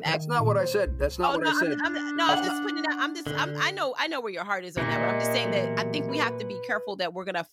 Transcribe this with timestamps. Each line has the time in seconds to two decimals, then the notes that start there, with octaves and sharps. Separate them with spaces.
0.05 D#3
0.39 A#2
0.60 C5
0.86 C2
1.41 D4
2.29 F#5
3.27 D3
4.77 D2 A#2 G4 A#4 E5
4.96 D5 D#5
5.44 E2 B2 F#3
6.09 B4